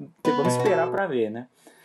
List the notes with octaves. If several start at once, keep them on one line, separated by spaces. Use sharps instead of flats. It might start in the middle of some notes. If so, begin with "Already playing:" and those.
B3 B4
B2
F#4
B2 A4